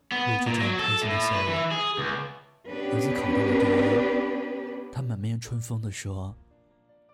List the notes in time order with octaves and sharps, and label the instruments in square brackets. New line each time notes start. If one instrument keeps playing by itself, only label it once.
[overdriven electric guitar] B3
A#2
F#3
A4
A2
B4
E3
G#4
C#2
[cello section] B3 C#4 D4 G4 B4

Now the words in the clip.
露出这样开心的笑容。儿子考到了第一，他满面春风的说